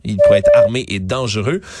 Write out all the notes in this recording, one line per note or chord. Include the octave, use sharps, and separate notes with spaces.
D5
D5